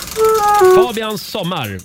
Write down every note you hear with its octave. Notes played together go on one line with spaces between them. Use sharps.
A4
G#4
F#4